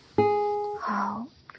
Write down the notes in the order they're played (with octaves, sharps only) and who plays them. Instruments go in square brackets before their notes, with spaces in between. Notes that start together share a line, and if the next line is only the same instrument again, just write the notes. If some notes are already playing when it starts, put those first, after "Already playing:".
[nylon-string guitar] G#4